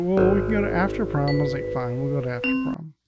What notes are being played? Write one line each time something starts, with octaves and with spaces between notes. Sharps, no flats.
G#1
B4
C4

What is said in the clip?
well we can go to after prom i was like fine we'll go to after prom